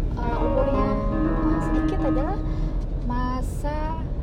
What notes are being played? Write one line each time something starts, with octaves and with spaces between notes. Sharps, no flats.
A#3
D#4
C#4
C#4
G#3
D#3
E3
D#3
E3
D#3
D#3
D#3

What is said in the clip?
uh, umurnya uh, sedikit adalah masa